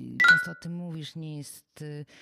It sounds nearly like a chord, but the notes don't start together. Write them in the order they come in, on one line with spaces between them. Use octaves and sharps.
B6 F6 F#6